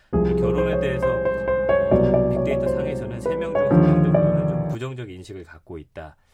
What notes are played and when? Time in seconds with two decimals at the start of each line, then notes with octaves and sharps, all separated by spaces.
0.13 C2 C3 F3 G#4
0.42 C5
0.58 C5
0.73 C#5
1.02 C5
1.25 C5
1.48 C5
1.69 C#5
1.91 C2 B2 F#3 D5
2.14 D5
2.36 C#5
2.51 C#5
2.66 C5
3.26 B4
3.55 C#5
3.71 D#2 D3 F3
4.14 D5